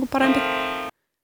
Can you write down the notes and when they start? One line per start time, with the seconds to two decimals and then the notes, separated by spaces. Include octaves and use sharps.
0.20 D#3 F3 A3 C4